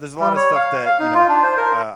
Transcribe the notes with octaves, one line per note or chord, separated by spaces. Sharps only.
G3
C#5
F5
F5
D#4
F4
D4
C5
A#4